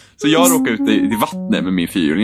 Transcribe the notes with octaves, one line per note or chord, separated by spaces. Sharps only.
G#4
C4
C#4
A#5
F#3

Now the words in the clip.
så jag råkade ut i, i vattnet med min fyrhjuling.